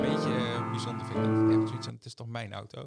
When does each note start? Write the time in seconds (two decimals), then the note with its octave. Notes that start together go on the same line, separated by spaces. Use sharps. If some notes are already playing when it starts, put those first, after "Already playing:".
Already playing: C3 D#3 A3 D4
0.09 F3
0.24 A2
0.39 A2
0.53 C3
1.14 A2 A3 D4